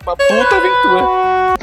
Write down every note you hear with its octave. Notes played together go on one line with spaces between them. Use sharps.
C#5
C5
B4
F#4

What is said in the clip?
Uma puta aventura.